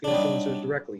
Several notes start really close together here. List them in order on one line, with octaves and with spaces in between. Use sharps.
D4 F#3 G3 D#4